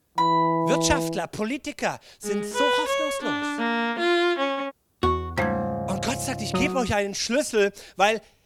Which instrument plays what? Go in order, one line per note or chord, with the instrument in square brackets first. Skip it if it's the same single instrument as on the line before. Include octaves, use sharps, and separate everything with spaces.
[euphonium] E3 [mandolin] B5
[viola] G#3
B4
C#5
D4
A#3
F4
C#4
[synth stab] E2 [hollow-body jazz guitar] F#4 [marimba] C#6
[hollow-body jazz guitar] C#2 G#2 [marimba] G3 A3 G#6
[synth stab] F#3 D#6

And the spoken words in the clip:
Wirtschaftler, Politiker sind so hoffnungslos. Und Gott sagt, ich gebe euch einen Schlüssel, weil,